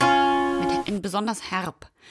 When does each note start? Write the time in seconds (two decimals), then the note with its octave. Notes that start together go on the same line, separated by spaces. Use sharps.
0.01 C#4 F4